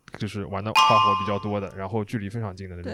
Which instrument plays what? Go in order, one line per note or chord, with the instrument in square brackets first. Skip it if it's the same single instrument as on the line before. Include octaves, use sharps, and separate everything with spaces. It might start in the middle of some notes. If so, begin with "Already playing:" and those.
[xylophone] A5 C6 D6